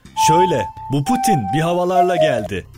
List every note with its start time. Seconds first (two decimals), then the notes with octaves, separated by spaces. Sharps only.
0.17 A5
1.07 G5
1.95 F5
2.17 D#5